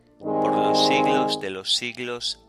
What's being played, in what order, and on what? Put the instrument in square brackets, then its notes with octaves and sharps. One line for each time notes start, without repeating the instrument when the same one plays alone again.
[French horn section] G2 D#3 G#3 C4